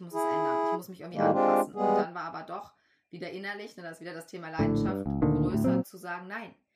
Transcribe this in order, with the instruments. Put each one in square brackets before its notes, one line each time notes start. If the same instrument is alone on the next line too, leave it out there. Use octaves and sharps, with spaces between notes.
[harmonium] E4 G#4
A2 D#3 G3 G#3 A#3
G#3 C4 D4 F4 G4
G3 G#3 B3 G#4
[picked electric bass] A#1 A2 D3
G2
C#2
D2 A#2 D3 D#3
D2 A2
A#2 F#3 C4